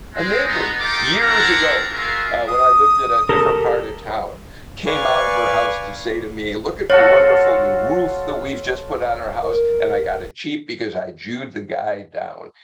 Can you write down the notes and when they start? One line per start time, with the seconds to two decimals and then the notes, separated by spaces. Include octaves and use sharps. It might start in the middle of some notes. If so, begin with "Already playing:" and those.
0.14 G#3 C4
0.46 B3 D#4
0.79 D#4 F4 G4 A4 A#5 D6
1.19 C4 D4 E4 A#4 F#5 A#5
1.91 F4 F#4 G#4 A#4 E5
2.48 D#6
3.29 G4 A4 A#4
4.86 B4 D5 F5 G#5 C#6
6.90 F4 F#4 A4 C#5
9.42 A#4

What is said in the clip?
A neighbor years ago, uh, when I lived in a different part of town, came out of her house to say to me, Look at the wonderful new roof that we've just put on our house. And I got it cheap because I Jewed the guy down.